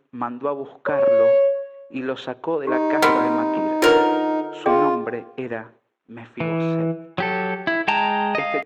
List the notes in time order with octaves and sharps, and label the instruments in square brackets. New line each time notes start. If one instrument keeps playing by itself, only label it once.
[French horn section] C#5
[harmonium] D#4 [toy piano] G4
[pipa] G3 B3 C4 [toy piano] A#4 B5
[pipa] D3 A#4 [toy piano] F4 B4 C#5
[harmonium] F4 [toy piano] G#4 D#5 G5
[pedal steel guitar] E3
F#3 G4 A4
E4
G#3 G5 A5 A#5
D#5 F5